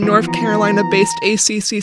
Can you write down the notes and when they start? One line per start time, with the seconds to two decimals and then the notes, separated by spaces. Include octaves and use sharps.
0.02 E3 F3 B3
0.28 A#5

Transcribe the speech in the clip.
North Carolina based ACC